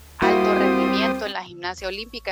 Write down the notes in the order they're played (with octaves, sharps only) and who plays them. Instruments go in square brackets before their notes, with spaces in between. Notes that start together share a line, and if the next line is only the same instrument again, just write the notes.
[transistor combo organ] G3 C5 D#6 [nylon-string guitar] A#3 E4 F#4
[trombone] C4